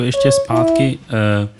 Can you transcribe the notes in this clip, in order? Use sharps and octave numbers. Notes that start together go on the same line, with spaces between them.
C#5
E4